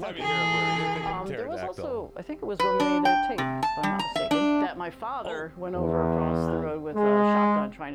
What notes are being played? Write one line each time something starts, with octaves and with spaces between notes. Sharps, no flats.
E3 G#4 A4
B4
D4
G5
C3
A5
G3
A#5
E5
D4
E2
G#3